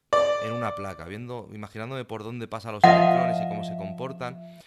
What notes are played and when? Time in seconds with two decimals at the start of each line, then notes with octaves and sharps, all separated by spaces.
0.13 D5
2.84 F3 F4 D#5 E5 F#5